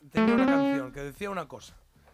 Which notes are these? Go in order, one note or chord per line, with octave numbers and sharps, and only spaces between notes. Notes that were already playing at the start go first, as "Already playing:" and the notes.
A3
A#3
C4
C#4